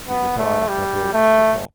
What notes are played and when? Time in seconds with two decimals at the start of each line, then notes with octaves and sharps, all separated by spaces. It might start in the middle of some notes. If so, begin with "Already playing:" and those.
0.08 B3
0.38 A3
0.68 G3
1.13 A3